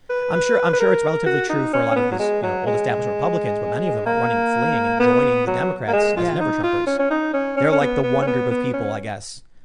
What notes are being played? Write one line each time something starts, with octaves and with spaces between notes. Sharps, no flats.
B4
B4
B4
A#4
F#4
D#4
C#4
C#4
B3
F#3
G#3
F#3
G#3
G#3
A#3
B3
F#3
A#3
G#3
F4
D#4
F4
C#4
C#4
D#4
C#4
C#4
C#4
B3
B3
C#4
B3
B3
C#4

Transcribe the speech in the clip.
I'm sure I'm sure it's relatively true for a lot of these, you know, old establishment Republicans, but many of them are running fleeing and joining the Democrats as Yeah. never Trumpers. They're like the one group of people, I guess,